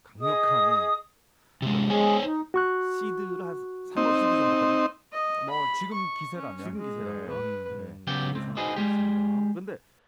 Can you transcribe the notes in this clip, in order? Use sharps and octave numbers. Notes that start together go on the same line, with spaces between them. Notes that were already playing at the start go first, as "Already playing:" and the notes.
G#4 D#5 D#6
C3 G#3
G#3 G#4 C5 C#5 G#5
D#4
F#4 C#6 F#6
C4 D#4
D#5
B5
C#6
C#4
G#3
B4
C#3 F#3 B3 F#4 G4 G5
C#2 C4
D#4 F#4 G#4 B4 C5 D#5
G#3 G4